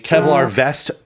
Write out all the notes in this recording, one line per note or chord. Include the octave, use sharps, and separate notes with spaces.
F3 G#3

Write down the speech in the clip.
Kevlar vest